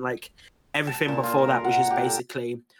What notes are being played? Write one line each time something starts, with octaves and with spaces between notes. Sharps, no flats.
A5
A#2
F4
A#4
F#5
G4
A4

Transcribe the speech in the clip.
Like everything before that was just basically